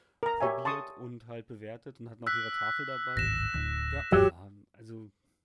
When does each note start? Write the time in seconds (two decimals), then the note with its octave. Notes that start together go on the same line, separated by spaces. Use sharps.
0.23 A#4 A#5
0.40 G4 C#5 E5 G#5
0.65 A5 C6 C#6 D#6
2.27 E6 F#6 B6
3.17 D1 G#1 A#6 E7
3.54 D1 D2 F#6
4.12 G1 E2 G#2 F#3 G4